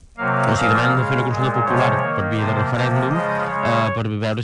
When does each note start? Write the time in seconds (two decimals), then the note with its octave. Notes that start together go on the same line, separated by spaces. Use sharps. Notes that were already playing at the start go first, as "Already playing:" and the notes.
0.17 C3 F#3 A#3 F5
0.54 A#2 F3 A#3
0.91 C#3 G#3
1.27 A#2 G#3
1.65 C3 F3 G#3 C#5
2.01 D#3 A#3
2.37 C3 F3 A#3 C5
2.73 C3 F3 A#3
3.10 C#3 F3 G#3 D#5
3.46 C#3 G#3 C#5